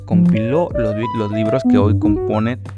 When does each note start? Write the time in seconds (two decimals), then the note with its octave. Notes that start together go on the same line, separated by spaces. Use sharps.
0.12 F3
0.35 C#5
0.74 D5
0.91 D#5
1.03 B5
1.33 E5
1.64 B3
1.82 G2
2.03 D#4
2.16 F#4
2.34 E6